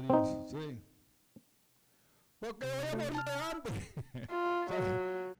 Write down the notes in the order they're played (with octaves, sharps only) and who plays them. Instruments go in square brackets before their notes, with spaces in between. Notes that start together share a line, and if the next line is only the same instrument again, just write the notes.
[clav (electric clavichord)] C4 D#4
[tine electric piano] C3
[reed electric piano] A3
A5 F6
[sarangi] F4
F#3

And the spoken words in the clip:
Dios, sí. Porque voy a morir de hambre. ¿Sabes?